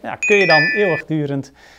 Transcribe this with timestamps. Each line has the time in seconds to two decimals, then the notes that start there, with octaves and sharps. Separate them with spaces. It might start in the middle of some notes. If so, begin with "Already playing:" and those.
0.23 D#7
0.32 D7
0.41 B6
0.50 A6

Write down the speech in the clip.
Ja, kun je dan eeuwigdurend